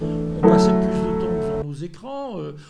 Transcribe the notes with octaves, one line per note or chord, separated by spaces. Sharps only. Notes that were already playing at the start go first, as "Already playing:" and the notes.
Already playing: E3 A3 D4
F#3 A3 E4 A4